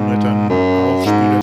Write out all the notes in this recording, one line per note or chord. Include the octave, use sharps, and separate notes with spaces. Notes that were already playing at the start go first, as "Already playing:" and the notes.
Already playing: G#2
F#2
G#2